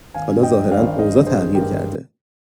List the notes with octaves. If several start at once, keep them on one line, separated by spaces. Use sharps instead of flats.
G#1 F5 G#5
G2
D#5 G5
F3
D5 F5
G#1
G#1 C5 D#5
G2
G#4 C5
G#1
G4 A#4
G2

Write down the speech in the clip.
حالا ظاهرا اوضاع تغییر کرده.